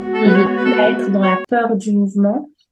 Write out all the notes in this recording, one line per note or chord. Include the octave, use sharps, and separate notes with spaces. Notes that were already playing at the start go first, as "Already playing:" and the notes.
Already playing: G#3 B3 F#4
A4
B4
C#5
B4
A4
B4
C#5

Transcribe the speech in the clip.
et mm-hmm. à être dans la peur du mouvement